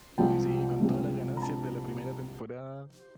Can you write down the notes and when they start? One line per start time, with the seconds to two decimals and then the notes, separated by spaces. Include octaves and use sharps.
0.18 C2 C3 F3 G#3 G5 A5
0.80 C2 C3 F3 G#3
1.37 A#5
1.42 A5 B5